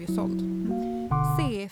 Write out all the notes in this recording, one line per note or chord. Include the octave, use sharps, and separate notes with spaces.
F#3 E4
A#3 F#4 F5
G1 B2 D3 F#5 C6 D6